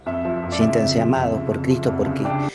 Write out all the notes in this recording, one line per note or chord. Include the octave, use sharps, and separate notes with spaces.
F2 E5
F3
F2
D5
C#3 E5
F2
F3
F2
C#3
F2
F3
F2
C#3
D4 G5